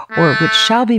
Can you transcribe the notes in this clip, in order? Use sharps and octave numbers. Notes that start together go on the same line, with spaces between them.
A3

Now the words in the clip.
or which shall be